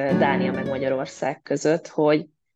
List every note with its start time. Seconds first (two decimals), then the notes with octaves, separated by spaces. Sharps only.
0.09 A2 F#3 A3 D4
0.54 D5
0.66 C#5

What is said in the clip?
Dánia meg Magyarország között, hogy